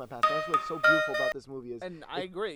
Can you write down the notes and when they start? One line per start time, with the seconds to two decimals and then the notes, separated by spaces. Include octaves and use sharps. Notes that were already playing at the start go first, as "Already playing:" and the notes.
0.23 D#5 D#6
0.54 D#6
0.84 D#5 F6
1.15 D#5